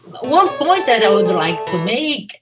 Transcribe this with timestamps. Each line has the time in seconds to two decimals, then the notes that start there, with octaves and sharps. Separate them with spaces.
0.24 A3
0.46 C#5
0.75 A4
1.12 C5
1.26 G#4
1.46 A3
1.67 E3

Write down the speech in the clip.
one point that I would like to make